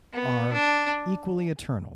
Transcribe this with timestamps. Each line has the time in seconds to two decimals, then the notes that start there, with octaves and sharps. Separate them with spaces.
0.13 B3
0.53 D4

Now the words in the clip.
are equally eternal.